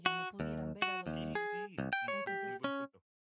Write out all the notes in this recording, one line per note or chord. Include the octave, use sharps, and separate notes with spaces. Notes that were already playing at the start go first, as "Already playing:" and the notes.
F#4
D#2
F#4
D#2
G#4
C2
G5
C#5
G4
C#4